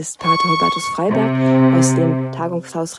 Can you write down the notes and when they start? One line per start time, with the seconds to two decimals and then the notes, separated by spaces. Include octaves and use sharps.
0.23 C#6
1.08 C3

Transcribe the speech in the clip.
ist Pater Hubertus Freiberg aus dem Tagungshaus